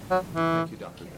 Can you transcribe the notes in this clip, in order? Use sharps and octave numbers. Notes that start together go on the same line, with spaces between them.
F#3
E3